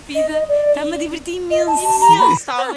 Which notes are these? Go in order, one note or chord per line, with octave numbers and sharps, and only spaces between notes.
D#5
D#5
D5
D#5
A5
A5
A#5
B5